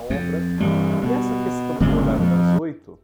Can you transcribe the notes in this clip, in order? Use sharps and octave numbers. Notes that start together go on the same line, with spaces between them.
F2
G2 E3 G3
B2
G1 G2 A#2 C#3 G#3
F2